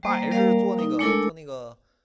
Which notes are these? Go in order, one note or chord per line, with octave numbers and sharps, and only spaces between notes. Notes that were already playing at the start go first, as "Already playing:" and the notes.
G3 A#3 C5
G3 A#3 A#4 D5 F5
D#4
G#3 A3 D4 E4 A4 A#4